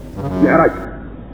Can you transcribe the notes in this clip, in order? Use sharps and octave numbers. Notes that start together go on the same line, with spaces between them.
G2
C#3
F#2